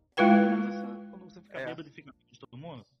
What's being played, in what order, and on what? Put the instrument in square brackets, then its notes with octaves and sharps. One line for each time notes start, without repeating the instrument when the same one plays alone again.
[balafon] G#3 E4 F4 B4 G5